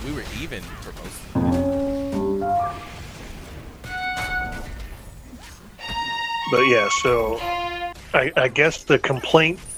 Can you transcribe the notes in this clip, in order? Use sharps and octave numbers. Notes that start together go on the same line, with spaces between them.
F2
C#4
G2
F5
D6
F#5
A#5
C#6
F4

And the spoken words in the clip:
We were even for most of it. But yeah, so I, I guess the complaint